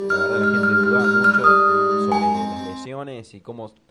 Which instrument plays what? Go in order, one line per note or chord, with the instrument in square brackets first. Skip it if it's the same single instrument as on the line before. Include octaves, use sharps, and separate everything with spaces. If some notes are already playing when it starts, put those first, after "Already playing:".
Already playing: [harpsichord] G3
[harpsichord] D#4 [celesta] F6
[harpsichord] G#2
[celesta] F6
[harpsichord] G3
[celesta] F6
[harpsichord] G#2
[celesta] F6
[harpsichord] D#4 [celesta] F6
[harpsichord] G3 [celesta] F6
[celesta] F6
[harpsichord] G3 [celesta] D#6
[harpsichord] G#2
G#2
[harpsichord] D#4 [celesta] G#5
[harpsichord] C4
C4